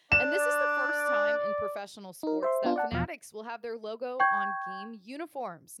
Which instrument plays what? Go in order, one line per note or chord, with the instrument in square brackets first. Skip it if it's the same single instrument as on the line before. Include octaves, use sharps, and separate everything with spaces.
[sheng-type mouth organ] D4 [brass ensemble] D5 [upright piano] E7
[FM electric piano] D#4 A#4
C5 E5 C6
B3 D4 F4
D5 F#5 A5
E2 B2 F3 F5
[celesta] G5 C#6 G6 G#6